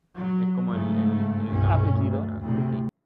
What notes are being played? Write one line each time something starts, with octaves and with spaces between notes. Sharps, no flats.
F#3
G#2 C#3 A3
C2 G2 B2 C#4
D2
D2 A2 C3